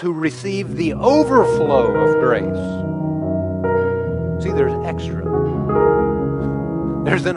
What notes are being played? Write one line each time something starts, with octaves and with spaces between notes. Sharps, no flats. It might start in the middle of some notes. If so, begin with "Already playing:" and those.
B2
B2
C#2
C#2
B2 A#4
B2
A#4
C#2
A#4
C#2
B4
D#3 A#4
D#3
F#2
F#2
D#3
D#3
F#2
F#2
B2 A#4
B2
E2
E2
B2 G#4
B2
E2
E2
G#4
C#3 F#4
C#2
G#4
E3 A#4
C#2
C#3
C#2
E3
C#2
C#3